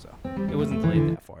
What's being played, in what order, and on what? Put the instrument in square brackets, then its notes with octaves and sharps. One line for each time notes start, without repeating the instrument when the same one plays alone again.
[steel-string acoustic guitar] C4
G3
G3
A3
A3
E3
D3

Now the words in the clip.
So it wasn't delayed that far.